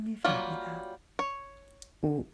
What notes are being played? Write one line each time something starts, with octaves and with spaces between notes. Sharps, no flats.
F#3 G3 A#3 F4
C#5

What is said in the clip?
میفهمیدم. او